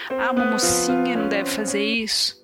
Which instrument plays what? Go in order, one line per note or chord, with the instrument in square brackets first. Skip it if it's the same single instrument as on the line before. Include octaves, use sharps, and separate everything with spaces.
[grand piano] C4 C5
B3 B4
F3 F4
F3 F4
C#4
C4
C4
C#4